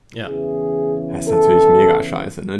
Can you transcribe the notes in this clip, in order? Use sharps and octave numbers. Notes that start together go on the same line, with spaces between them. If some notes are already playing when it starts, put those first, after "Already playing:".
E2 C#3 E3 G#4
A4